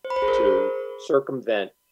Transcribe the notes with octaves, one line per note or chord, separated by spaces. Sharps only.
C5
B5
C5
G#4
A#4